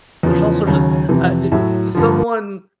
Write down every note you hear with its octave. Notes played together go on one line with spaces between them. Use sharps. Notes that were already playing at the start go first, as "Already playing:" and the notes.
E2 C#3 F3
D#2 C#3 F#3
F2 C3 E3
A2 F#3 E5
G2 D3 F3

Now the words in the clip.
there's all sorts of someone